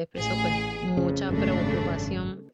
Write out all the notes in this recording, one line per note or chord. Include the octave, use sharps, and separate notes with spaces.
A1 G#4
F2 C#3
G#1 F#2 C#3 G#3 A3 D4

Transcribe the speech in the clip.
expresó pues mucha preocupación